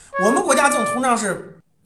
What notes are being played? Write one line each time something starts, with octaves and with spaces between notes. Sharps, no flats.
C#5
D5